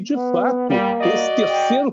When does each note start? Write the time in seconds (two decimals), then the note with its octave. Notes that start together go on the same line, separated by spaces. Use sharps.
0.15 B3
0.69 G3 A#3
1.01 F#4 D5 D#5
1.51 G5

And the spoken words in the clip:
de fato, esse terceiro